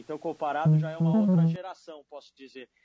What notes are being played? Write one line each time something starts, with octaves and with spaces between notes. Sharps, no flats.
D#3
E3
A3
G#3
F#3
E3